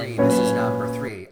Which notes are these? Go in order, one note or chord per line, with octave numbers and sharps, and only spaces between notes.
A#2 F#3 A#3 C#4 B4 C#5